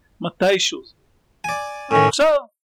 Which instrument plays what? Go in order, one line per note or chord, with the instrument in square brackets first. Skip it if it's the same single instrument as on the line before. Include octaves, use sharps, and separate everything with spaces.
[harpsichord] D5 G#5
[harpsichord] A2 D#3 [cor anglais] C#4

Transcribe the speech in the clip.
מתישהו זה. עכשיו